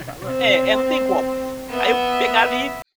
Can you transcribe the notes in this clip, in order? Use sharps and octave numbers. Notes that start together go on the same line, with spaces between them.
C4
B3 E5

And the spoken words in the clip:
É, é, não tem como. Aí eu pegaram ali,